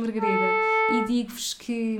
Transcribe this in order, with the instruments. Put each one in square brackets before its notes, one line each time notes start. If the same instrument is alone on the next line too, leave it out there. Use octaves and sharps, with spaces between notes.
[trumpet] A4